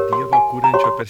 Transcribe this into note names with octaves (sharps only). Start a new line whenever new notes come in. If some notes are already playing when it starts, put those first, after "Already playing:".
Already playing: G4 A#4 C#5
C6
G#5
A#5
G4 C#5 C6
C6